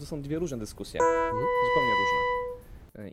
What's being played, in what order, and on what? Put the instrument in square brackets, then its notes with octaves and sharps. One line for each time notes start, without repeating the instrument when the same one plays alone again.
[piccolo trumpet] E4 [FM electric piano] B4
[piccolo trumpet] B5